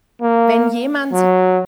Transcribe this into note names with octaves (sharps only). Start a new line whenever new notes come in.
A#3
F#3